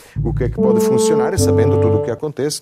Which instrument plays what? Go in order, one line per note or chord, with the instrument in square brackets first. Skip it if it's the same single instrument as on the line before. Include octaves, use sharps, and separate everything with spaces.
[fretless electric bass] A1 D3
[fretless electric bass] G3 [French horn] A3
[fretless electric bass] G2 C4 [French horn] D3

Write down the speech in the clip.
o que é que pode funcionar sabendo tudo o que acontece.